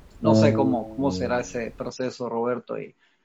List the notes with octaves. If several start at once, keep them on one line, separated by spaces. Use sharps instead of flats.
A2
F#2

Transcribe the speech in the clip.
No sé cómo, cómo será ese proceso, Roberto, y,